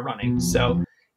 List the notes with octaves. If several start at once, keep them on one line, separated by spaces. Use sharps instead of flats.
B2
F2
A#1
F2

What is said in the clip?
running. So